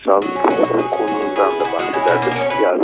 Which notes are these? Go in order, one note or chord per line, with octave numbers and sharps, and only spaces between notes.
F#3 F#4
C#4
F#3 F#4
B2
F#3 G#4
C#4
F#3 F#4
C#4
E4 G#4
B3
G#4
E4 F#4
G#3 F#4
C#4 E4
B2
A#3
A#4
C#4 C#5
E4 B4